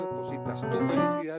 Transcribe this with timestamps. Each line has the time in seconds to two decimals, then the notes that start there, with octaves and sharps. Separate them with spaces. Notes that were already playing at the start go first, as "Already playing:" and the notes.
Already playing: F#3
0.10 B2
0.27 B2
0.45 B2
0.62 C3 A3
0.71 A#3
0.80 C3 C4
0.88 C#4
0.96 F3 D4